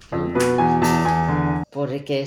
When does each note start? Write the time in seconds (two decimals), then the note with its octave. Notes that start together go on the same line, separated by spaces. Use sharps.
0.12 F2
0.35 B2 B4
0.58 E2 G#5
0.82 E2 A5
1.05 E2 G#5
1.28 D3